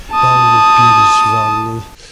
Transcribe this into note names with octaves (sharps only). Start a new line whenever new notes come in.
A5 D#6